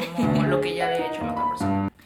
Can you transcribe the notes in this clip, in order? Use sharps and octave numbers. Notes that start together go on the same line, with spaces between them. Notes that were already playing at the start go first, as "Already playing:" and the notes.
D2
G#4
F#5
D#4
D#2
B5
G2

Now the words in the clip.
como lo que ya había hecho la otra persona.